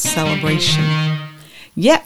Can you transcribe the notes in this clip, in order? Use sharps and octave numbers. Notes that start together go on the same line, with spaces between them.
D#4
G3
F3
D#3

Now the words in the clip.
celebration. Yet,